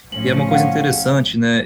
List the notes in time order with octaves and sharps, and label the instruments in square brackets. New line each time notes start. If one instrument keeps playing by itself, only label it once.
[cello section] A2 F3 C#4 [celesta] F#7
[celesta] F5 F#5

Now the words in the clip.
E é uma coisa interessante, né?